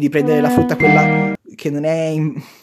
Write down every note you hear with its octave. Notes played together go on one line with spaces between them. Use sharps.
B3
D#3 G3 A#3 D#4 F#5 C7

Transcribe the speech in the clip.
di prendere la frutta quella che non è in,